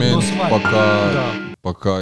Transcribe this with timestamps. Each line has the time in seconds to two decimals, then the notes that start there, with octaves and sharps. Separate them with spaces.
0.03 G3 C#4 G#4
0.21 D#4 A4
0.65 F4 F6